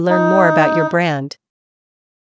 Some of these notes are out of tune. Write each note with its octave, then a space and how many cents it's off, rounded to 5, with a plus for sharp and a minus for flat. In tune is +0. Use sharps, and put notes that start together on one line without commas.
D#4 +15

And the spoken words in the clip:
learn more about your brand.